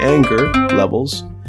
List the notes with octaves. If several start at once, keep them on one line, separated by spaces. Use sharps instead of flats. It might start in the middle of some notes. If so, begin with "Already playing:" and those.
Already playing: C5
F#4
D4
D4
C4
C4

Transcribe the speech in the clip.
anger levels